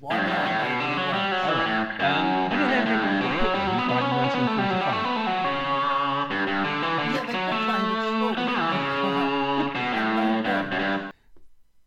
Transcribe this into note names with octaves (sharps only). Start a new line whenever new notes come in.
A2
G2
A2
G2
A2
B2
D3
F#3
G3
F#3
E3
A2
F#2
G2
A2
A2
G2
B2
F#3
G3
F#3
B3
B3
C#4
B3
C#4
B3
A3
G3
F#3
G3
A3
B3
A3
F#3
C#3
G2
G2
D3
E3
D3
F#3
A3
B3
B3
E3
C#3
B2
A2
G2
F#2
G2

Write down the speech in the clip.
Why would I know who he was? All right. Um, have you heard of a man called Hitler who died in 1945? Yeah, they talked about him at school. They didn't talk about at no point.